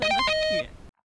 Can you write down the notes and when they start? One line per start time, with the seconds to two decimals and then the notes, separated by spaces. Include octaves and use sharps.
0.02 D#5
0.11 G5
0.19 C6
0.27 D#5